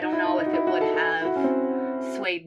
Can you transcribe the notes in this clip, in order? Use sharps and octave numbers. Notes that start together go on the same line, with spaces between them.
D#4
E4
D#4
D#4
F#4
E4
F#4
A4
A4
E4
F#4
C#4
C4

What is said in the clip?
don't know if it would have swayed